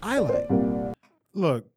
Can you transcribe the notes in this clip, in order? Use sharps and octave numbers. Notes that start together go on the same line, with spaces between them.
D5
C5
D5
C2 A#2 G3 A#3